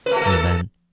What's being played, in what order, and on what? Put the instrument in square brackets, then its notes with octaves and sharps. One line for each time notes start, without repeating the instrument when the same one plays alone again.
[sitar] B4
A3
F#4
A3
A4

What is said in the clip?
你们